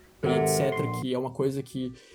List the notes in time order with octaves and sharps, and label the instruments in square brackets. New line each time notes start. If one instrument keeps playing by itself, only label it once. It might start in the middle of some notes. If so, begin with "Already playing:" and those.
[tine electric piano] G#1 [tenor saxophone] C3 [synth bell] A4 F#5
[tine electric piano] A#1 C6